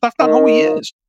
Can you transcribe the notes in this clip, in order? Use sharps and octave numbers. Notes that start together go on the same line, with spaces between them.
D#3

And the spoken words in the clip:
That's not who he is.